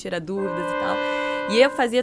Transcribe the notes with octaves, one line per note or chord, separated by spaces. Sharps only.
D4 B4 C5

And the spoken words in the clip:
tirar dúvidas e tal. E eu fazia